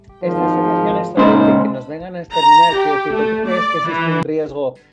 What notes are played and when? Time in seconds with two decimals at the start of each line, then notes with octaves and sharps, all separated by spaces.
0.24 G#1 G#2 F3
1.17 C#2 A#2 D#4 C5
2.34 A#5
2.76 G4
3.12 A3
3.48 D5
3.87 E3